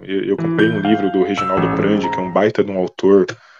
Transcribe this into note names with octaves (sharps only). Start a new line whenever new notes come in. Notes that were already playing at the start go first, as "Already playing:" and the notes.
E3
G6
F5
E6
A1
G#2
A#5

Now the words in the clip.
Eu, eu, comprei um livro do Reginaldo Prandi, que é um baita de um autor